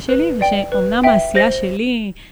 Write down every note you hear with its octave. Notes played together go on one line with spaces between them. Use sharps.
B4
D5 G5
B4
E5 G5
C5 A#6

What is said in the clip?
שלי, ושאומנם העשייה שלי